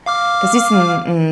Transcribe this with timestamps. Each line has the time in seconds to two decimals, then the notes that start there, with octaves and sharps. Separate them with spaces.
0.06 F5 D6 F6